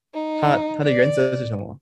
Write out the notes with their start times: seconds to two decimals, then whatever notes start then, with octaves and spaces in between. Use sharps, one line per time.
0.14 D#4
0.84 D5